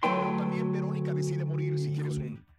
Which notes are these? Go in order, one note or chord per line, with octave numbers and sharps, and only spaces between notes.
D2 F#3 A3 B4 G5 C6